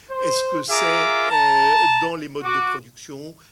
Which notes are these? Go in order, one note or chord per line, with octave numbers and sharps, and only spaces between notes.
C5
F4 G#4 A#4 E5 A#5 D6
A5 A#5
F#4 D6